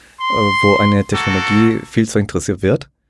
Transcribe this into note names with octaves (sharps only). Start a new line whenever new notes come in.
C6
A#3 F#4 A4